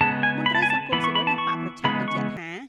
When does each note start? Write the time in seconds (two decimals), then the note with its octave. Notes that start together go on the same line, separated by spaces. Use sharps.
0.01 C#3 G#3 B3 A5
0.23 G#5
0.46 B5
0.55 A5
0.62 G#5
0.70 A5
0.92 E3 B3 B5
1.04 C#6
1.15 B5
1.27 A5
1.38 C#6
1.84 C#3 E3 G#3 B3 B5
2.08 C#6